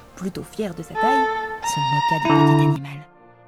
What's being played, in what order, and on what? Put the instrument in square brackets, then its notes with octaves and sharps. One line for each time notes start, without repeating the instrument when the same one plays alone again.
[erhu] A4
A#5
[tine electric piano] D3 E4 [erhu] A#5